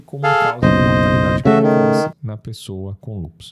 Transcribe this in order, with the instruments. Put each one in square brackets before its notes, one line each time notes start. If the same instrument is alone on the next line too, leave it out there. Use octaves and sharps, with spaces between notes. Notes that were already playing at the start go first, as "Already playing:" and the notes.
[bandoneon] G#4 A4 F5
[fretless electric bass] F#1 B1 [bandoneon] C5 D#5
[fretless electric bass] C#3 A3 [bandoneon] F#4 E5
[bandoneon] D#3